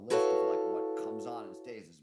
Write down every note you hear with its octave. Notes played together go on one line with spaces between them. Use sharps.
E4 F#4 A4 B4 C#5 F5